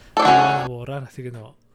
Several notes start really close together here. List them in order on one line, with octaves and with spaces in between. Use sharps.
A4 D5 D4 F#4 C#4